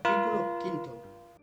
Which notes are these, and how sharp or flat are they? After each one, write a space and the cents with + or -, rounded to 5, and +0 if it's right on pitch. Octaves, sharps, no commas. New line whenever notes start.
F4 -20 A#4 +45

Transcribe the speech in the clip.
Capítulo V.